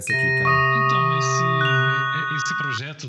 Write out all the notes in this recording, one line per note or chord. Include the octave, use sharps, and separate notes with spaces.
C3 A#6 D#7
C#6 D#6 A#6
F#6 F7